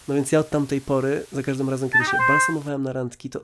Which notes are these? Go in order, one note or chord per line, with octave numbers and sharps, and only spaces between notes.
A5
D#4
G4
G5
C5